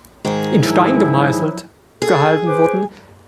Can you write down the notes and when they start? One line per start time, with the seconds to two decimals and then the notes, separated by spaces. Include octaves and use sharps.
0.25 G#2 D#3 G#4
0.59 F3 F#3 E4
2.02 G#4 A4
2.47 B4 C5 D6